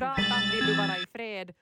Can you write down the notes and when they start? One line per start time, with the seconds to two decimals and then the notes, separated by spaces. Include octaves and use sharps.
0.17 B1 G3 G#3 E6 A6 B6 D#7 F#7
0.61 E3 C4 G#6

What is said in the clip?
prata? Vill du vara i fred?